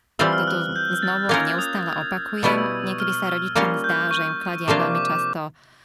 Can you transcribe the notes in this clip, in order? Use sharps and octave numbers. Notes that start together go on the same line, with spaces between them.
E3 G3 C4 F4 E6
F6
F#6
G6
A6
A#3 C#4 F4 A#4 G#6
D#6
B2 G3 B3 E4 C#6
E6
F6
F6
G3 A#3 C#4 F4
G6
C#6
C3 F3 A#3 D4 F4 D6
D6
D6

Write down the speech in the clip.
To tu znovu a neustále opakujem. Niekedy sa rodičom zdá, že im kladiem veľmi často